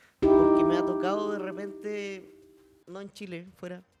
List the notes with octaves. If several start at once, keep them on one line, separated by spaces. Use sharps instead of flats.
D#4 E4 G4